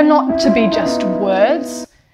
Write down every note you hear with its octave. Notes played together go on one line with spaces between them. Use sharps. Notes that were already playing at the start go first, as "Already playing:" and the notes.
Already playing: C4
C#4 E4
F4
E4
D#4
B3 D#4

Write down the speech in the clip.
not to be just words,